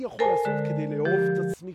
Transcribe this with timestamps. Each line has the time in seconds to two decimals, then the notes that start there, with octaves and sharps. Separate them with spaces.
0.19 A4 A#4 C5 G#5 A5
0.45 D3 G#3
1.05 F3 G4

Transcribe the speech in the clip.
יכול לעשות כדי לאהוב את עצמי